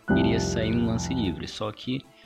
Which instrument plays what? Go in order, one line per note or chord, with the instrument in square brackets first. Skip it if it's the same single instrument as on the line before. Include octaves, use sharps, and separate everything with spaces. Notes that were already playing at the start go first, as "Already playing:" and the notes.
[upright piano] F1 C2 F3 F#6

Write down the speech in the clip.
iria sair um lance livre, só que